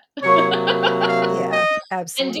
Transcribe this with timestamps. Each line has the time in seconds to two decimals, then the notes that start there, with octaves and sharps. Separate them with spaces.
0.23 C3 F#3 A#3 C#5
1.08 F5
1.51 D#5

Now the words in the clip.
good. yeah, absolutely.